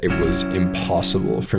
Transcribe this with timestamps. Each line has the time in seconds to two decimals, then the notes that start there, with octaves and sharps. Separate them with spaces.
0.10 F#3 C#4 E4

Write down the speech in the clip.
it was impossible for